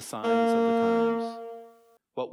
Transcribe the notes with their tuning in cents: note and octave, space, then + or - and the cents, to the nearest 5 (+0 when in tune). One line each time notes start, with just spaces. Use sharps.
A#3 -20